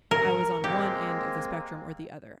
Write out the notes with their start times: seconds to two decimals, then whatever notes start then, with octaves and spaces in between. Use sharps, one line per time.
0.11 A#4 C#6
0.64 G#3 A#3 C4 G4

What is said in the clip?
I was on one end of the spectrum or the other.